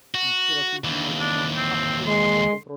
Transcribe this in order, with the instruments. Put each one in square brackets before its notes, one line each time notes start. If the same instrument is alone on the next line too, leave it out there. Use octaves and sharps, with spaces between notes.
[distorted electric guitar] F#4
D#2 E3
[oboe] D4
C4
[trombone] G#3 [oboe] C6